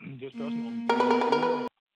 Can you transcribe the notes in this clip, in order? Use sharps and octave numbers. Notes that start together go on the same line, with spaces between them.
A#3
B3 A#4
B4
A#4
B4
A#4
B4